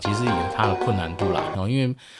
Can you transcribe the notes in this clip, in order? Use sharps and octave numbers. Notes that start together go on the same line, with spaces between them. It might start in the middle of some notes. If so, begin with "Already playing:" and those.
F4
A#3 C4
F#4 B4
B3
F3 G3
D#3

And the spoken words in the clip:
其实有它的困难度啦，然后因为